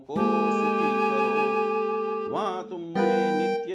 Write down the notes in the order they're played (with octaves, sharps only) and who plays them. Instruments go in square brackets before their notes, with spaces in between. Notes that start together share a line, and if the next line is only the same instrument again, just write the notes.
[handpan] G#3 A#3 [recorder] G4 [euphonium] A4 [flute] G#5
[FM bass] G3 [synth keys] B3 F4 B4 [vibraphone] A#4 [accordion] G5